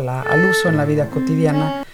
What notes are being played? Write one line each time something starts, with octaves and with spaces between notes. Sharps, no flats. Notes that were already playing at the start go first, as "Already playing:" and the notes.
A4
A2
C4
C#4